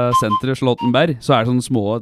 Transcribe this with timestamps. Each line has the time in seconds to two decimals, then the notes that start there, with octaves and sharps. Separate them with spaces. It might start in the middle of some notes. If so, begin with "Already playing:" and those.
0.12 C6
0.30 C6
0.78 A#5